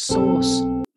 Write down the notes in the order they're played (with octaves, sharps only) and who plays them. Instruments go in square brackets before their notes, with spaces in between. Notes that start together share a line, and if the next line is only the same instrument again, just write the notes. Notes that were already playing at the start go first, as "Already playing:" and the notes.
[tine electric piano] B1 [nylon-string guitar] C4 A4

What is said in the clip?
source,